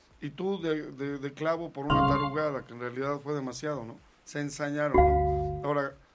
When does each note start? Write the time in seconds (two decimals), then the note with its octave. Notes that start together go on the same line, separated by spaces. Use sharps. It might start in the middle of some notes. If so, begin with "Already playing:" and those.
1.90 D1 C2 C#3 F5 C6 C#6
4.94 G1 D2 F#4 F5